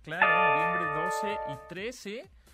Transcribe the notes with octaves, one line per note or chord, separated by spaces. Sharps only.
A4 D5 D#5 F5 A5